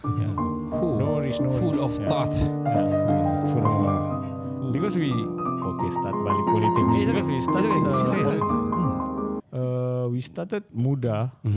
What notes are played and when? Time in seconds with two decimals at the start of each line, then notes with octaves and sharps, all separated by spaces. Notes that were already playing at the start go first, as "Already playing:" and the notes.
0.04 D3 D6
0.38 D#2 C6
0.71 D#2 D#5
1.05 D#2 D5
1.30 D5
1.39 D4
1.73 D4
2.06 D3 D#5
2.41 D3
2.65 F5
2.74 G2 D#5
2.91 D#5
3.08 D3 F5
3.25 G5
3.43 D3
3.65 C6
3.76 G2
3.87 D6
4.10 C3 D#6
4.44 C3
4.77 F3 D#6
5.11 F3 D6
5.38 D#6
5.45 C3 D6
5.62 C6
5.79 F3 A#5
5.96 A#5
6.12 G#3 C6
6.30 C6
6.46 F3 A#5
6.64 A#5
6.76 F2 C6
6.88 A#5
7.14 F2
7.48 D#3 C6
7.71 C6
7.82 G3
7.93 D6
8.16 G#3 D#6
8.41 C6
8.49 D#2 D6
8.72 C6
8.83 C4 D6
9.00 C6
9.17 G#3 D6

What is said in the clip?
Yeah. Who? No worries, no Food worries. of Yeah. thought. Yeah. Win lah. Food of thought. Because we okay start balik politik ni. Yeah, Because okay. we start okay. uh, Silakan. poli- Mm. uh, we started Muda